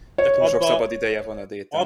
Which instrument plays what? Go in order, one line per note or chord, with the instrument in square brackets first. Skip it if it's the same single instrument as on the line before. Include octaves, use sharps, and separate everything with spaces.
[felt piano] C#5